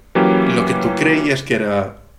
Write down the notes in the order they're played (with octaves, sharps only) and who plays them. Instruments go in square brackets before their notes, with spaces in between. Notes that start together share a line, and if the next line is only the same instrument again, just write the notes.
[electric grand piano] E3 F#3 A#3 C#4 G4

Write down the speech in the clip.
lo que tú creías que era,